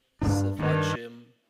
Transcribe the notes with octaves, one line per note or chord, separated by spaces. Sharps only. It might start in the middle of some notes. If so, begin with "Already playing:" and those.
G2 D4
G2 D#3